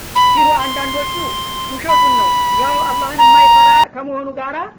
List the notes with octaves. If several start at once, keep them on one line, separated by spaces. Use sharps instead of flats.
B5
A#5
C6
B5
A#5